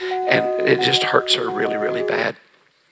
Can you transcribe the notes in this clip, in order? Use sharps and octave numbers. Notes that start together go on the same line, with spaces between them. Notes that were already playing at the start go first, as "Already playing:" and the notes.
Already playing: F#4
F#5
D#5
F#4
F#4
F#5
D#5
F#4
F#4
F#5
D#5
F#4
G#4